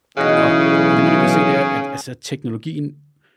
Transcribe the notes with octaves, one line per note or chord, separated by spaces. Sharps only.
B1 C#3 E3 C#4 G#4 D#5 F#5